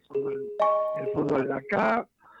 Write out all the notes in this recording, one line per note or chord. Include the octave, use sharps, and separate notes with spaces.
G#4
D#5 G#5 C#6
G#4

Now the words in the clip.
fútbol, el fútbol de acá.